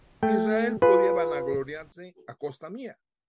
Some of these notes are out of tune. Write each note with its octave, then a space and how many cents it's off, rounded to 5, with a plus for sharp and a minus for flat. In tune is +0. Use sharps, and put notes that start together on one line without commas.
A3 +0 G5 +0
F4 +0 G#4 +0 B4 +0